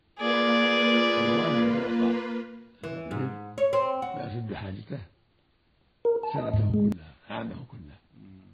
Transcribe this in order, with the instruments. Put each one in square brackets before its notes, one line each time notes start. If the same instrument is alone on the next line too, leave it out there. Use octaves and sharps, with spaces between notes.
[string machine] A#3 F4 B4 [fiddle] G#4 D5
[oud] E3
G#2
C#5
C4
F#4
[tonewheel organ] A#4
A5
D#5
G#2
G#3